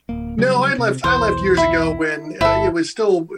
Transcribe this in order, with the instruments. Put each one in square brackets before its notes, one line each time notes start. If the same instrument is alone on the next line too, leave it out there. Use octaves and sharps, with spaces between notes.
[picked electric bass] D1 A#3
C#3 F#3 G3
C3
[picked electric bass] B1 E2 E3 [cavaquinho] C5
[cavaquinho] E4
[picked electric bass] G1 [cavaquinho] E4 A4